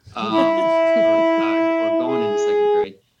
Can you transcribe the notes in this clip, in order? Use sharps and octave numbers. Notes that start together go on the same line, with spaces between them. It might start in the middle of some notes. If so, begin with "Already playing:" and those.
E4
G#4